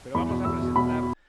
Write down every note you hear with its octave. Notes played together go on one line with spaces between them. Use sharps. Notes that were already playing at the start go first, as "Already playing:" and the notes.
E2 B5
B2
E2 E6
B2
B2 B5